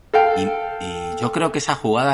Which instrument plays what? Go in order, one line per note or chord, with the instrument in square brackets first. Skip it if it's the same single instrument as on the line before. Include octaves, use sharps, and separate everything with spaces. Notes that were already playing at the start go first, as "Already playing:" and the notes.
[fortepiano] A4 F5 G5